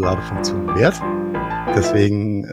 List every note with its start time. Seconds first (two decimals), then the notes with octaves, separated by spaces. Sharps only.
0.03 A1 C6
0.35 G2 F3
0.68 A1 D6
1.01 G2 F3 C6
1.34 A1 B5
1.50 A5
1.67 A2 F3 B3 F4 G5
1.84 E5